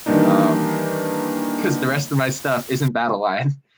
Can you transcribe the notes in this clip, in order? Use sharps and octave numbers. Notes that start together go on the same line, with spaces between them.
D#3 E3 G3 A#3 D4 D#4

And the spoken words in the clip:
Um because the rest of my stuff isn't battle line.